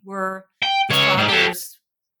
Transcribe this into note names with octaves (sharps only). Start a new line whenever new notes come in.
G5
C#2 C#5
G#2
G4 A4